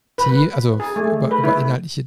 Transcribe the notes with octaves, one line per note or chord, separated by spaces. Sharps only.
B4
G#4
A3
B4
E4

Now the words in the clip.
The also über, über inhaltliche